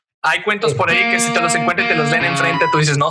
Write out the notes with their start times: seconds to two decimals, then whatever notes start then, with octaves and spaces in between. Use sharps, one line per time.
0.91 A#3
1.79 A#3
2.21 C#3
2.54 B5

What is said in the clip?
Hay cuentos Sí. por ahí que si te los encuentras y te los leen enfrente, tú dices, no